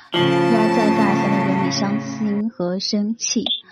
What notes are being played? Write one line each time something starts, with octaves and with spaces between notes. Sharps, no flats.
A2 C#3 F3 A5